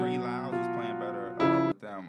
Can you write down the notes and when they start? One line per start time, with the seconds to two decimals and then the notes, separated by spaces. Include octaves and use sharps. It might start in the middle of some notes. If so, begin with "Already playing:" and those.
Already playing: B2 F#3 F#4
0.52 F4
1.39 C#3 F3 E4